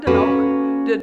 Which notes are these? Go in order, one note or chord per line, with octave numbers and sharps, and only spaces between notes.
A#3 C#4 F#4 A4 B4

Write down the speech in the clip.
dan ook, de